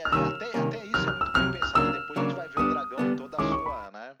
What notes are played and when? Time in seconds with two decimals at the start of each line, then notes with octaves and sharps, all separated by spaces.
0.05 F6
0.12 C3 D#3 G3 A#3 C#4 E6
0.54 C3 D#3 G3 A#3 C#4
0.94 F2 C3 D#3 F#3 F6
1.08 F6
1.21 E6
1.34 F2 C3 D#3 F#3 F6
1.62 F6
1.75 C#3 F#3 A#3 D4 E6
2.16 C#3 F#3 A#3 D4
2.57 D3 G3 B3 D4 D#6
2.98 D3 G3 B3 D4
3.39 D#3 G#3 C#4 E4 D6
3.52 C#6
3.66 B5